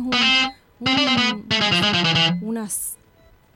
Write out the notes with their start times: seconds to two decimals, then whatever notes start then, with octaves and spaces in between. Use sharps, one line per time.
0.13 B3
0.21 C4
0.87 C4
0.98 D4
1.07 C4
1.18 B3
1.51 A3
1.61 G#3
1.72 F3
1.83 G#3
1.94 F3
2.05 E3
2.16 E3